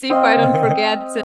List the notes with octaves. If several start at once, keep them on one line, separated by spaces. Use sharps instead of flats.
C4 D#5 F5